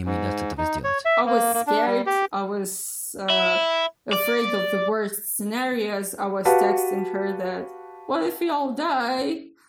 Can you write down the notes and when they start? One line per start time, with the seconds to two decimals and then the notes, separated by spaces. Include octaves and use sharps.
0.06 G#2
0.58 D#4
0.84 C#5
1.05 E5
1.27 A#3
1.53 A#3
1.67 D4
1.86 G3
2.06 G4
3.30 E4
4.13 D5
6.45 F#4 G4 B4 F5 F#5 A5